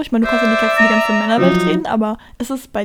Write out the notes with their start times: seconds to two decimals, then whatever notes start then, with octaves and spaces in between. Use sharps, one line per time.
0.24 C5 D5 E5
0.78 A#5
1.37 F3 F#3 D#4